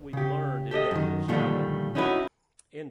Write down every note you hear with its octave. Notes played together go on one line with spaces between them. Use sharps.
C#3 G4
G4 A4 D5 D#5
F#2 D#3
A#2 D3 D#3 F3 G3 A3
C#4 D#4 E4 F#4 A4 B4